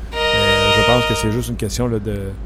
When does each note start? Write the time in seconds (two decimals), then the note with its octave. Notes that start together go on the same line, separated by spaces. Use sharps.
0.14 A#4 D#5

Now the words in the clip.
Mais je pense que c'est juste une question là, de